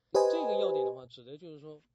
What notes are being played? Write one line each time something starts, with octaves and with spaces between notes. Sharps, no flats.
G4 B4 C5 D#5 G#5